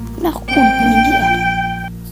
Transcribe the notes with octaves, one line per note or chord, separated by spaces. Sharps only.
G5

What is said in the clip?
nach unten in die Erde.